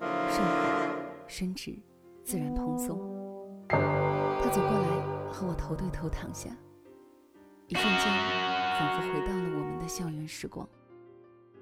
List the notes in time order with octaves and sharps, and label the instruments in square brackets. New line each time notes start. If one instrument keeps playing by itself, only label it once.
[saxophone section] D3 F3 F#3 A#3 E4
[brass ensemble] B3
G3
[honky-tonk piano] G1 C7 [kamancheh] G4 B4
[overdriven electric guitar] F#4 A#4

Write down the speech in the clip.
顺滑、伸直、自然蓬松。他走过来和我头对头躺下，一瞬间，仿佛回到了我们的校园时光。